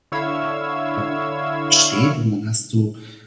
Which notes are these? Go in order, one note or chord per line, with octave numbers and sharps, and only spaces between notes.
D3 E4 C#5 F5 E6 G#6